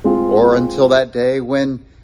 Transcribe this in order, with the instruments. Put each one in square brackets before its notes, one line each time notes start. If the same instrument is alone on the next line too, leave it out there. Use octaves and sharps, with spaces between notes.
[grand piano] G#3 C4 F4